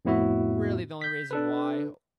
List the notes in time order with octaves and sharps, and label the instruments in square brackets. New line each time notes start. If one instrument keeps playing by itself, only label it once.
[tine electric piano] F2 A2 B3 E4 F#4 E5
G6 B6
D4 A4 B4